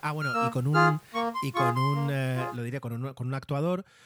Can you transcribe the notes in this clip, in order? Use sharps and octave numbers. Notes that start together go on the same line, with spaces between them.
F6
A#3 E6
F4 G#4 F6
A#3 C#6
C6
F4 G#4 C#6
C6
A#3
F4 G#4